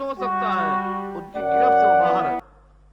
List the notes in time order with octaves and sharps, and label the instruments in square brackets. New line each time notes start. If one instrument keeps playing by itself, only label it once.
[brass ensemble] G3 [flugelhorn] F#4
[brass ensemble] F#2 F#5 [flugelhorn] D5
[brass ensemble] E3 B3